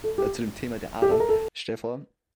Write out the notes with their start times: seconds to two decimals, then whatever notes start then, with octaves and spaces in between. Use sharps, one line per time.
0.04 A4
0.18 G4
1.02 G4
1.11 A4
1.20 A#4
1.29 A4